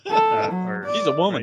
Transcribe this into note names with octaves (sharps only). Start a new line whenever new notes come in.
A4
F#3
D5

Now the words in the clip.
uh, or she's a woman.